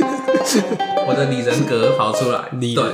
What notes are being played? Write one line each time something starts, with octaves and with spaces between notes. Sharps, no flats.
C4
C5
A#5
F#3
G4
D5
B3
D#4
C5
D#5